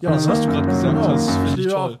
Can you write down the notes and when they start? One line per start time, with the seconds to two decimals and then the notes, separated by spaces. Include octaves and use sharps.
0.07 D#3
0.28 A#3
0.48 F#2
0.67 F#3
0.88 D#3
1.08 A#3
1.28 F#2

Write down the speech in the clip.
Ja, alles, ne? was du gerade gesagt Genau. hast, ich finde ich, liebe, toll.